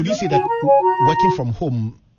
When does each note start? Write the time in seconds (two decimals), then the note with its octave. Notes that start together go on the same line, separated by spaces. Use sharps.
0.08 D#5
0.16 F5
0.24 F#5
0.31 F#4 G#5
0.48 A#4 A#5
0.65 C#5 G#5
0.82 F#4 A#5
0.98 F#4
1.16 F#4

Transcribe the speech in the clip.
would you say that working from home